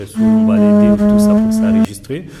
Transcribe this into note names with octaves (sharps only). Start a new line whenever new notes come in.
A3
G#3
G#3
A3